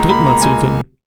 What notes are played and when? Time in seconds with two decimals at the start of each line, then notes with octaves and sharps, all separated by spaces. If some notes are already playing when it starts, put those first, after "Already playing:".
Already playing: C#2 A#5
0.09 A#3 B5
0.25 B2 A#5
0.42 C#2 G#5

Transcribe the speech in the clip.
dritten Mal zu gewinnen.